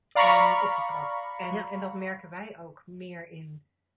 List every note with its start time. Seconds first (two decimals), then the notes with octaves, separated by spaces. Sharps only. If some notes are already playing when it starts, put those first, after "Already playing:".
0.15 D5 F5 A#5 B5 C#6